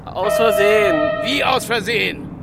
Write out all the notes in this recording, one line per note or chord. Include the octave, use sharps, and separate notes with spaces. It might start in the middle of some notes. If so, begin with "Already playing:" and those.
D#5 E5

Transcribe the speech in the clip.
Aus Versehen. Wie aus Versehen?